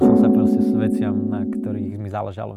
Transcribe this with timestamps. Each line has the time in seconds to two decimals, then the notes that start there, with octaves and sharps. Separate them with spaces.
0.01 G#3 A3 B3 C#4 F#4